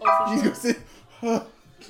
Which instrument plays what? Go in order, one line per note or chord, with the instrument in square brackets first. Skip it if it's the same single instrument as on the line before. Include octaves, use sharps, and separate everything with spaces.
[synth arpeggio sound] E5 G5 B5 D6 D#6